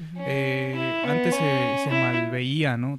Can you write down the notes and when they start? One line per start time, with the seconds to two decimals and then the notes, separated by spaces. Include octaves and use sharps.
0.18 C#4
0.75 E4
1.04 B3
1.32 C#4
1.89 E4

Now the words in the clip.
Eh, antes se, se malveía, ¿no?